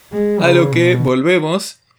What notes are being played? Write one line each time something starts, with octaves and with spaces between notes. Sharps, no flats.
G#3
C#3
B2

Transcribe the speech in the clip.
A lo que volvemos